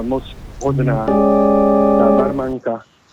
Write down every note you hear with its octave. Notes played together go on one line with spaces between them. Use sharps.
C#3
G#3 C#4 G4 G#4 D5